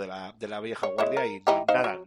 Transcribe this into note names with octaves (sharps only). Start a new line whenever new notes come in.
C#5
G#3 E4 C#5
A#4
E3 D#4 G4
D#4 C5 F5
F#3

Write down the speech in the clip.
de la, de la vieja guardia y nada,